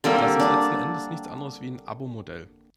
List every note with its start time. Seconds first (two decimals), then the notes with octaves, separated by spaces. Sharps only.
0.04 D3 G3 A#3 C4
0.40 D4